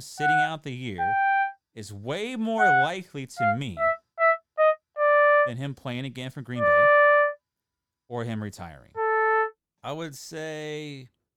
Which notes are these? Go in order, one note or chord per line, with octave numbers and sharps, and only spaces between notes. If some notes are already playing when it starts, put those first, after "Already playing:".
F#5
G5
F#5
F5
E5
E5
D#5
D5
D5
A4